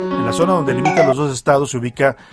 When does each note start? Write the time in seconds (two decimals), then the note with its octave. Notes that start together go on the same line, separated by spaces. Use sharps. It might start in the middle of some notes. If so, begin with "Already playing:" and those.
Already playing: F#3
0.11 C#4
0.40 C#4
0.67 F#3
0.85 F#5
0.97 E5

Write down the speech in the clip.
En la zona donde limitan los dos estados se ubica